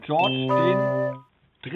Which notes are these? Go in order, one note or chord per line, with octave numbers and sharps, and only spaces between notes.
C3 E7 G7
D5 B5 D#6